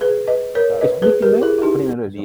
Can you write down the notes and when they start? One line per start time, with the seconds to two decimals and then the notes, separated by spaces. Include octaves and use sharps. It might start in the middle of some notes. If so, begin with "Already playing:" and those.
0.01 G#4 B4
0.27 B4 D#5
0.55 A#4 C#5
0.81 B4 D#5
1.02 G#4 B4
1.22 G4 A#4
1.42 E4 G#4
1.58 E4
1.62 D#4 G4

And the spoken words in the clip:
Qatar. Explíqueme primero eso.